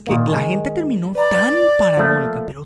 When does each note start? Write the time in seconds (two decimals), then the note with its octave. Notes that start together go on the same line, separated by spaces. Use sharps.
0.07 A#2 D#3 A#3
0.29 D#3 G#3
1.15 B4 D5 A#5
1.97 F3 A3 A#3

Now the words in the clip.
que la gente terminó tan paranoica, pero